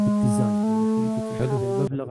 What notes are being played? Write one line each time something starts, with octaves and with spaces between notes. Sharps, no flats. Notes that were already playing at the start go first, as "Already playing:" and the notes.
Already playing: G#3
A3
G#3
G3